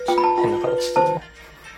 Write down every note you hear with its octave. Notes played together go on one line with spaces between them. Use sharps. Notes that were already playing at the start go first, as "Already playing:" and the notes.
Already playing: B4
F4 G5
B5
A5
F4
B4
C5 A5